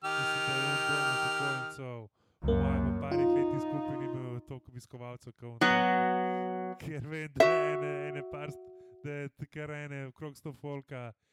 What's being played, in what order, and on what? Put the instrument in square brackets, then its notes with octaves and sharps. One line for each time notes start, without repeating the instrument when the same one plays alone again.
[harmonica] D#3 G4 F6
[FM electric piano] C#2 A#3 [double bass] F#2
[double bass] D#4 [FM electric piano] F4
[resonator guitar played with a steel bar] F#3 B3 F#4
[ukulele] F#4 E5